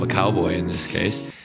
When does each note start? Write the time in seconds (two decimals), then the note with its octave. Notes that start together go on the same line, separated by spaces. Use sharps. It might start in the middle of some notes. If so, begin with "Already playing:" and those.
Already playing: C#3 F#3
0.09 D#2 D#4
0.23 D#4
0.28 E4
0.36 C#3 F#3
0.46 C#5
0.65 D#2
0.92 C#3 E3